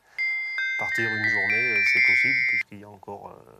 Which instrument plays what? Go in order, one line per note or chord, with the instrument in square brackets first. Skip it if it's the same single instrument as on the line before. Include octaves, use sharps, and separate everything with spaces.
[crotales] C7
G6
A#6
A6
B6
D7
D7
C#7
C7
C#7